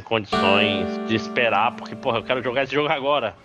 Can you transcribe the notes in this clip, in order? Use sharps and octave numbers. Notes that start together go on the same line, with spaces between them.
G3 A3 D4 F#4 G4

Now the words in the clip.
condições de esperar, porque, porra, eu quero jogar esse jogo agora.